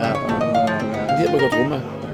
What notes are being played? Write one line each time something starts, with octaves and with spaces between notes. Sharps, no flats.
G3
C#5
A3
D#5
F5
F3
C4
B3
F5
F4
A#4
D#4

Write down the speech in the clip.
Ja. de bruker tromme.